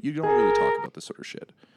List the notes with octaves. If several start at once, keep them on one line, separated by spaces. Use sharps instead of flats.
G#4 A#4